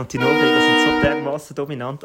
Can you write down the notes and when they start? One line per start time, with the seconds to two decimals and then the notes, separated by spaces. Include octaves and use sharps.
0.19 B3 D#4 A#4